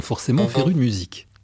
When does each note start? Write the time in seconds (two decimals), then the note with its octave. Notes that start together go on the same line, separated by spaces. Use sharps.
0.38 A#2
0.55 C3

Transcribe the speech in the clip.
forcément féru de musique?